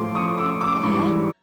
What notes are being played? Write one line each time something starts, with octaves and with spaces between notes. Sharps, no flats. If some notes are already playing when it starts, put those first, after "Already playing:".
Already playing: A2 F3 A3 C6 D6
C#6 D#6
D6 E6
D6 E6
G#2 E3 G3 B5 C#6